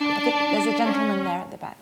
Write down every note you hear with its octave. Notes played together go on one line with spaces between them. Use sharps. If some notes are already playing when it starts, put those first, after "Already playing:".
Already playing: D4
C#4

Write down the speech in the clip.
I think there's a gentleman there at the back.